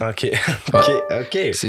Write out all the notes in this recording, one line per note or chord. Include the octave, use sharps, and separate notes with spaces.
D5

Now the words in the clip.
Ok. ok. Ok. C'est